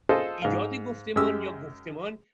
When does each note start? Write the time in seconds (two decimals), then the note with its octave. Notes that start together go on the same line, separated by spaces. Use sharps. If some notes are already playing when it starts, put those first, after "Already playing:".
0.09 F4 G#4 A4 C5 D#5
0.42 G#2 F5
1.16 F#2 G#3 G4 E6